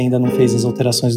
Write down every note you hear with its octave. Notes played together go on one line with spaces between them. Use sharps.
D3 G#3 C4 G4 A#4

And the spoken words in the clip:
ainda não fez as alterações